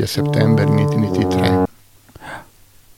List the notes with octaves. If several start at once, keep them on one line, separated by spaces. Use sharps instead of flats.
D3
F#2